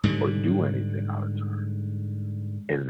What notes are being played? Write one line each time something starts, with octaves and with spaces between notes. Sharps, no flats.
G#2 D3 G3